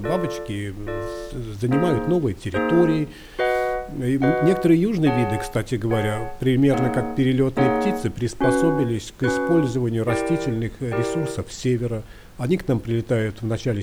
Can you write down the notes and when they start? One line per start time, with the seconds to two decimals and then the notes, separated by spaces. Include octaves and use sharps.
0.04 F4 A4 D5
0.87 F4 A4 D5
1.71 A#3 D#4 G#4 C5
2.54 A#3 D#4 G#4 C5
3.39 F#4 B4 D#5 F#5
4.22 F#4 B4 D#5 F#5
5.06 G#4 C#5 F#5 A5
5.90 G#4 C#5 F#5 A5
6.73 A#3 D#4 G#4 C#5 F#5
7.57 A#3 D#4 G#4 C#5 F#5
8.41 C#4 F#4 B4
9.24 C#4 F#4 B4
10.07 E4 G4 A#4 D5 G5
10.92 E4 G4 A#4 D5 G5